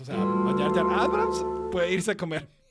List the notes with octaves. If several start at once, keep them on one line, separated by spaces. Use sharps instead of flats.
D2 E3 G3 F4 A4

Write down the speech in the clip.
O sea, Jar Jar Abrams puede irse a comer.